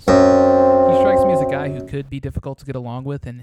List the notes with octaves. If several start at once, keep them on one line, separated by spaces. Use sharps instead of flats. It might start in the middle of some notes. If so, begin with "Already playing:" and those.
F#2 C4